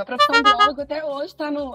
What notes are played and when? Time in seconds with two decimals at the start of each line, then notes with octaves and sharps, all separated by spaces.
0.19 D5
0.33 A#4
0.45 G#4
0.60 G#4